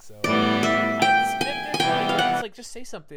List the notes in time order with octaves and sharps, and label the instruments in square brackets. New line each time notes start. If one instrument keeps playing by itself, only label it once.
[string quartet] A2 E3 G3 B3 [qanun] D5
[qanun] E5
G5
G#5
G#5
[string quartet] C3 E3 G3 B3 [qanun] G5
[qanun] F5
F#5